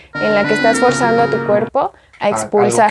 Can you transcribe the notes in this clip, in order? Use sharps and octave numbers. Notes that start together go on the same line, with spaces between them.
D3 A#4
D3
D3 B4
C4
A#3 A#4
C#3
F#3
C#3
A#3
B2